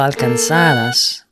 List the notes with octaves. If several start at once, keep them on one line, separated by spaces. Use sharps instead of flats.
A#3 A4
F#5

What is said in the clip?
alcanzadas